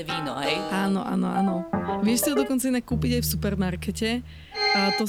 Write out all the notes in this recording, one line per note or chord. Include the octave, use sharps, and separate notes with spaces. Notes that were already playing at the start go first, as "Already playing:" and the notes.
C4 C#4 A4
D#3 E3
G5
E4
F2
G3
E2
D5
G#4
D#2
G#4 G5 C7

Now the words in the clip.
víno, hej? Áno, áno, áno. Vieš si ho dokonca inak kúpiť aj v supermarkete. A to